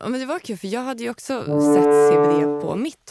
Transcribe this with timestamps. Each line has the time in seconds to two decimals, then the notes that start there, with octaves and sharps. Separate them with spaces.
1.48 D3